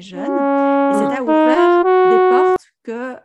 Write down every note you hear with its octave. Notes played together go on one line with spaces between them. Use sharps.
C#4
D#4
F4
F#4